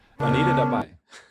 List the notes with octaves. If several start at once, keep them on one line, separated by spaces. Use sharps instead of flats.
C#3 B3 C#4 D4 A#4